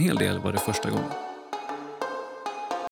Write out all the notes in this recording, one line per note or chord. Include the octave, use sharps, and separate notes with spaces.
D#4
G#4
A3
D4
F#4
G#4
D3
C5
G#4
F3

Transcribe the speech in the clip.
hel del var det första gången.